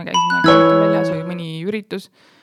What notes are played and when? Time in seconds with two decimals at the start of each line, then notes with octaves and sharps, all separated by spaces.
0.14 A5 B5
0.30 F#6
0.44 E3 B4 C#5 E6 G#6